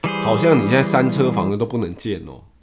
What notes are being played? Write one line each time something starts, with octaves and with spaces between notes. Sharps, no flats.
E3 G3 G#4 C5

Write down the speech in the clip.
好像你现在三车房子都不能建哦。